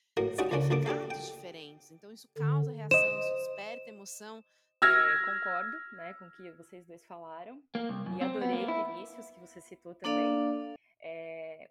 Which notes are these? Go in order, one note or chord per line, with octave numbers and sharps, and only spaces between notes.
A2 F#3 A#3 A#4
G3 C#4 D#4 F4 F#4
C#2 D3 F3 A#3 C#4 D4
A#1 A#2 D3 D4 D6
D4 G4 A4 F5
G5
D3
C5 D#5 E7
E6 F6 G#6 A#6
A#3
C2
F#2
C4
B3
A#3
E4
A#3 D4 A4 D5 F5